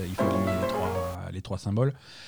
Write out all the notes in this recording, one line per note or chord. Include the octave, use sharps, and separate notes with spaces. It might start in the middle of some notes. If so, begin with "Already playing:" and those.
A#2 G3 C#4 E4 C5
C#5
E5
C5
G#4
A#4
C#5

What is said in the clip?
il faut aligner les trois, les trois symboles.